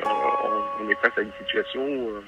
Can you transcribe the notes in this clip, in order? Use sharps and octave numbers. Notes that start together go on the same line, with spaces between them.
C#5 G#5